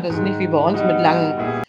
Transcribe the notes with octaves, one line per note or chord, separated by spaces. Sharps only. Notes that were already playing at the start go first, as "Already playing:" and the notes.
G#2 D#3 G#3
G3 B3 D#4 F#4
A#2 G3 B3 E4 G#4